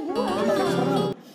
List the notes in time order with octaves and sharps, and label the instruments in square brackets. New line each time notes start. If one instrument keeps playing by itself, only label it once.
[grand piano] C#4
[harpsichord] G#3
[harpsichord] A#2 A#3 [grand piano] G3
[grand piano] G3
[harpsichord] G4
[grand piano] C#3 [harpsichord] F3 F4
[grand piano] G3
[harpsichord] G#4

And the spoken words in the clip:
gua Oh, iya, pernah lu?